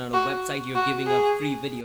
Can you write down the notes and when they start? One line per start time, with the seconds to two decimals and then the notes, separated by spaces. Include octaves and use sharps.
0.13 F#4
0.75 F#4
1.07 G#4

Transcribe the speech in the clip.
on a website you're giving a free video.